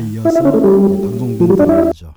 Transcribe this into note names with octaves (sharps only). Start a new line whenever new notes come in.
E4 E5
E4 E5
C#4 C#5
A3 A4
G3 G4
F3 F4
G3 G4
D4 D5
E4 E5